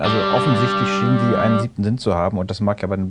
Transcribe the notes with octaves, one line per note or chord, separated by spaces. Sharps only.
G3 D4